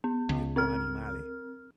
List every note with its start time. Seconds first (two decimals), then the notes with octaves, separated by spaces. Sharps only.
0.04 B3
0.29 C#2
0.56 C4 A#4 F6